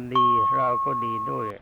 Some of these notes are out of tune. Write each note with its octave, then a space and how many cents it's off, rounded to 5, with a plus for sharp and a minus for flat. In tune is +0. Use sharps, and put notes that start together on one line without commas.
C#6 -30